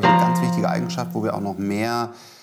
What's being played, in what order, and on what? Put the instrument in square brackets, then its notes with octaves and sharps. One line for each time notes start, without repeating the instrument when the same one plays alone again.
[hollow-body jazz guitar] F3 F5 A#5